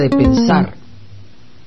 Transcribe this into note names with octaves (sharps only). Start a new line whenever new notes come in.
C#4
C4
A#3
F#3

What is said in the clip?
de pensar.